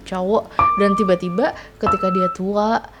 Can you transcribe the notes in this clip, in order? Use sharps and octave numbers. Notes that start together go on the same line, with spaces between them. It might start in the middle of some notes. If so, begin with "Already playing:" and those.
D6
E6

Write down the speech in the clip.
cowok dan tiba-tiba ketika dia tua